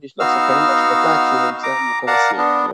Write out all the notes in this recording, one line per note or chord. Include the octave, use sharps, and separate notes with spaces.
B3 D#4 F#4 F5 E6 F6
A#5 D6
A#4 D5 F5 F#5 A5 A#5
B3 D4